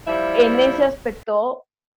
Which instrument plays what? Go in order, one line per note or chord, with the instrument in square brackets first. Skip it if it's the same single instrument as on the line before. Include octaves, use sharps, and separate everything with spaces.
[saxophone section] F3 G3 E4 E5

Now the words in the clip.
en ese aspecto,